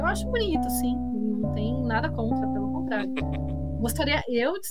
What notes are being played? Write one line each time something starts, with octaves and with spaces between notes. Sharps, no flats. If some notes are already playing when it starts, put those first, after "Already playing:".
Already playing: C2 C3 G#3
B3
F2 D3
C4
D#2 D3